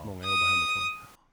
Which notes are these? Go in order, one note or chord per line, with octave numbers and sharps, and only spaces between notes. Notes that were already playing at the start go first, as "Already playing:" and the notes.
D#6